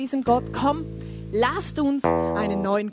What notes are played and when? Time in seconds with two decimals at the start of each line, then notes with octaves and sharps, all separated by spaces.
0.27 A1
2.04 E2